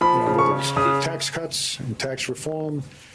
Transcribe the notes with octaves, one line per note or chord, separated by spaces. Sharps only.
F3 B5
C#3
C#6
C#3
C#3 D#6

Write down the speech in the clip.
You know, whether it's tax cuts and tax reform,